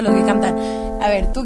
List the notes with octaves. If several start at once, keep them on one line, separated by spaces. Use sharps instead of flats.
A3 C4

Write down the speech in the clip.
a los que cantan. A ver, ¿tú